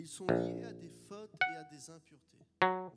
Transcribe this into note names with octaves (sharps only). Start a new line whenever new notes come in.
A#1
F#5
F#3